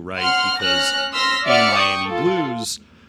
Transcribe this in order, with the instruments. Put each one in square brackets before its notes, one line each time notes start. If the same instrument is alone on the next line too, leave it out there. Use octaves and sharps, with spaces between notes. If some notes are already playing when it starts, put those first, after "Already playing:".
[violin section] F#5 C6 F6
C#4 F6 F#6 A#6
C6 E6 F6 A#6 B6
D5 E5 F#5 F6 C#7
G5 C#6 D#6
F4 A4